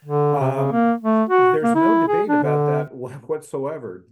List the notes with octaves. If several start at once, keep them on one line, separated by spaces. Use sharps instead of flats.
D3
C3
C#3
A#3
A3
F#4
A#3
E4
G#4
D4
D3